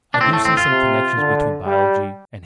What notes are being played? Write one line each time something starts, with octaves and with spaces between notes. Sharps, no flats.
D4
A2 C4
A3
C4
F4
C3
D3
G3